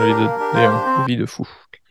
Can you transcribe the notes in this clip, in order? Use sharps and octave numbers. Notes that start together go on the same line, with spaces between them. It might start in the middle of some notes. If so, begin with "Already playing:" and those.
Already playing: A#4
D4 G4
A#3
D4 G4
A#3 C5
D4 G4
C4